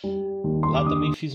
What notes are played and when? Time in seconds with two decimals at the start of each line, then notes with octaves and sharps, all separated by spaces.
0.04 G3
0.44 D#2
0.63 C6
0.75 D6
0.86 D3 D#6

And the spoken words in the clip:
Lá também fiz